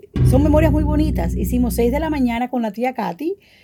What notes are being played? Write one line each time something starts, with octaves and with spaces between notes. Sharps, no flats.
B1 F2